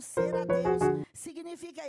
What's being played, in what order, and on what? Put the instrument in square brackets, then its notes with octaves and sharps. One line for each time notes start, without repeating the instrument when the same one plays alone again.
[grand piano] F3 A#4 C5
A#4 C5
F3 B4 C#5
F#4 G#4
D3 F#4 G#4